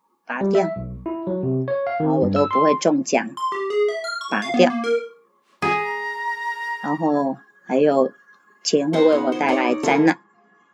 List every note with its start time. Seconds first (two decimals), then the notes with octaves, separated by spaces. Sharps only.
0.41 G3
0.55 E5
0.76 B1
1.06 E4
1.27 F#3
1.43 C3
1.68 C#5
1.87 F5
2.00 D#3
2.22 G2
2.36 E6
2.51 C6
3.37 C6
3.52 G4
3.70 G#4
3.88 E5
4.04 F6
4.21 C#6
4.42 F5
4.54 B3
4.70 A#3
4.84 A#4
5.62 G#4 A#5
8.93 D#4 B4 C5
9.12 B3
9.32 C5
9.48 D#4 C#5 D5
9.83 D3 E4 A4 A#4